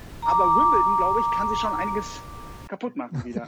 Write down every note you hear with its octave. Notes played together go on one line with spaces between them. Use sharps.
A#5 D6